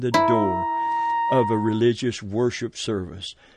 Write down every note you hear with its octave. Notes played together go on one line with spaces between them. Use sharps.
E4 A#5